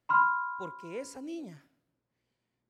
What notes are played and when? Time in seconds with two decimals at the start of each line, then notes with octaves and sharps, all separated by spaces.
0.09 B5 C6 F6